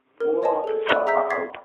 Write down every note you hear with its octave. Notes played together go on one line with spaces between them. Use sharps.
A#4
B4 C#5 D#5 G#5 A5
G#4 A4
C5 D5 E5 B5 E6 F#6
G#4 E5 A#5 E6 G6 B6
G#6 A6 B6 C7